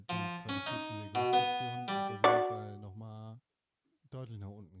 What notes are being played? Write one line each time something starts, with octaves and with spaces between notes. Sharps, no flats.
F3
C#4
D#4
B2
B3
G3
F#4 D5